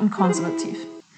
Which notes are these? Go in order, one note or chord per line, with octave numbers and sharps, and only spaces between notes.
G4
C5
G#4
E4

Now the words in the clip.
und konservativ.